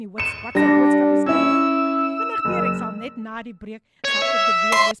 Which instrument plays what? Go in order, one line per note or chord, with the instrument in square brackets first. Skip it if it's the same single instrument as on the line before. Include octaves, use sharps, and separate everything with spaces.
[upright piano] C#7 E7
[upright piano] G3 A#6 [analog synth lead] D4
[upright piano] C#4 E4 [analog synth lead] E6
[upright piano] F#1
[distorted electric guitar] C#5
E5
[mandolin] C6